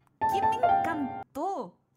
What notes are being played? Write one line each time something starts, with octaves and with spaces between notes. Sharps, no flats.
A5
G5
A5
F5
G5